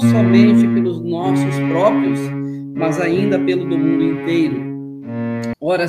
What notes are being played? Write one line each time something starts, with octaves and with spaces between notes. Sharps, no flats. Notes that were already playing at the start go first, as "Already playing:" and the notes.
Already playing: A#2
C#3
D3
C#3
C#3
A#2